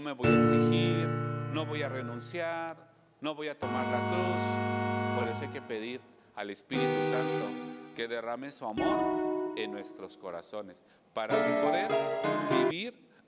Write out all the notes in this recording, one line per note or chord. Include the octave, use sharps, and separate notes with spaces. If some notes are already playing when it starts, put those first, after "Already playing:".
A#2 D3 E7
G#2 A#3 F#4
D#3 B3 G4
D#4 E4 F#4
G3 A#3 D4 G#4 A4 E5
G5
G#4 A#4 E5 A#5
D3 F3 G#3 D#4
E3 F4 G4 E5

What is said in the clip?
me voy a exigir, no voy a renunciar, no voy a tomar la cruz. Por eso hay que pedir al Espíritu Santo que derrame su amor en nuestros corazones, para así poder vivir